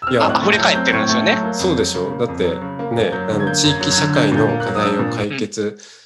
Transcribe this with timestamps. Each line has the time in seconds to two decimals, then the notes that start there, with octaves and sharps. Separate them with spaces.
0.02 E6
0.07 C4 F6
0.25 A2
0.30 F#6
0.41 A3
0.53 G6
0.59 F#3
0.75 C4 G6
0.86 G6
0.92 A2 G#6
1.09 A3 G6
1.27 F#3 G6
1.43 A#3
1.60 F2
1.77 F#3
1.94 C#3
2.10 A#3
2.28 F2
2.45 F#3
2.62 C#3
2.79 A#3
2.96 F#2
3.12 F#3 G6
3.30 D3
3.40 G#6
3.47 A#3 G6
3.64 F#2
3.70 G#6
3.81 F#3
3.92 G#6
3.98 D3
4.15 D4 G6
4.32 A#2
4.37 G6
4.49 A#3
4.60 F#6
4.66 F#3
4.75 D#6
4.82 D4 E6
4.99 A#2